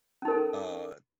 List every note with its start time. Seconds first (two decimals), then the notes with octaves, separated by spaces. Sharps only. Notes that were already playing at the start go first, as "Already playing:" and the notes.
0.22 C#4
0.25 D#4
0.28 A#4
0.31 A4